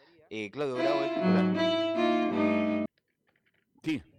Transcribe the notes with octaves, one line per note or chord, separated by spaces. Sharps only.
E4 F4
G#2 F#3
E4
A#3 D#4 F4
G2 A3 D#4